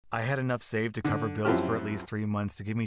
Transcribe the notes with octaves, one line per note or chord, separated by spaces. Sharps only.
D3
F#2 F3 C4 E4 G4 F6